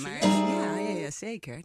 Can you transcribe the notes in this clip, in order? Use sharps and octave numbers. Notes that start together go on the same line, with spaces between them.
G3 D#4 G#4 C5 D5 E5